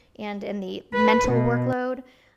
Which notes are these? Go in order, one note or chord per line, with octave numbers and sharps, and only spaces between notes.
B4
B2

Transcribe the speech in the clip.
and in the mental workload